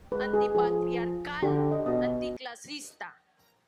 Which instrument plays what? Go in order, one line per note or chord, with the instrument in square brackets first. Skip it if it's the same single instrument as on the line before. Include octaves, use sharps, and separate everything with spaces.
[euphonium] G#3 [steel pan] B4
[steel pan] G#4
[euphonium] F3 [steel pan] G#4
[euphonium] D3 [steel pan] G4
[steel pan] D#5
[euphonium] B2 [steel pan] D#5